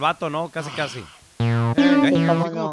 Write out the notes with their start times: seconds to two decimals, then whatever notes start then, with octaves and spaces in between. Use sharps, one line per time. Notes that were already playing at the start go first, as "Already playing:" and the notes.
1.40 A#2
1.78 C#4 D4
2.15 E3